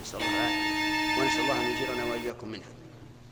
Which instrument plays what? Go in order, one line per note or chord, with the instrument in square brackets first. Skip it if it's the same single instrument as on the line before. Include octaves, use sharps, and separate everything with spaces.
[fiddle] D#4 A5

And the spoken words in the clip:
نسأل الله العافية. ونسأل الله أن يجيرنا وإياكم منها.